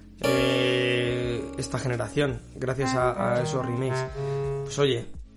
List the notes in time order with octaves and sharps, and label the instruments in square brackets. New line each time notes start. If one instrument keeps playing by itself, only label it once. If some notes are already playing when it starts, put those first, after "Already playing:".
[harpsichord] C#4 A#4 D5
[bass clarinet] C4
F#4
G3
D#3
C4
C3
C#3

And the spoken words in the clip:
eh, esta generación gracias a, esos remakes. Pues oye,